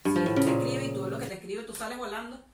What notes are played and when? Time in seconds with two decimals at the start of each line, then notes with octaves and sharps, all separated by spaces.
0.05 G2
0.16 F3
0.26 A2
0.36 C#3
0.47 A#2